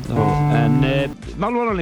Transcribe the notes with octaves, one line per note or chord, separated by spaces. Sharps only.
D3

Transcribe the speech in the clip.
en málvaran